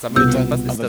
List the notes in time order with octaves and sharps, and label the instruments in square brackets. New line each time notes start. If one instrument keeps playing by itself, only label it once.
[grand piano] C2 B2 B3 F4 [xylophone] E6 G6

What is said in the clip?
Da haben wir was ist das?